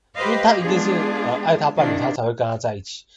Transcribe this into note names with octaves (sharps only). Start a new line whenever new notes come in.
G4 B4 C5 D#5 F5
G#3 B3 D4 F4 G#4
C3 D#3 D4 E4 F5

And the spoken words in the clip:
因为他一定是呃爱他伴侣，他才会跟他在一起。